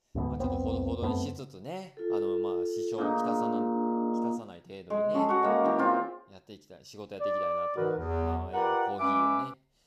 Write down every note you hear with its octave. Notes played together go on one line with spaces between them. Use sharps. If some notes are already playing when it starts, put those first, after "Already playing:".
D2 G#2 G#3 B3
C2 F2 B3 C4
F#2 A3 B3 C4
F4 A4
A#2 D4 D#4 G#4
G#3
C#4 G#4 A4
F#4 F#5
G#3 A#3
E3 G4
C4 F4
D5
G#2 E3 D#4 F#4 A#4 B4
E2
F4 G4 A#4 B4 D5 F#5
G#3 C#4 B4 E5 G#5 D6